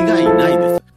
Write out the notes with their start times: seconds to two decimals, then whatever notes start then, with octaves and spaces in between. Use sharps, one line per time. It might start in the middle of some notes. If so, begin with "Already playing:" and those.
Already playing: F3 E4
0.26 A4